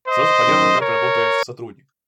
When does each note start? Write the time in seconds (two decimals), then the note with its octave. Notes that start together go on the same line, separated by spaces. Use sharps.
0.08 C5 D#5
0.45 F#2 D#3
0.81 A#4 C#5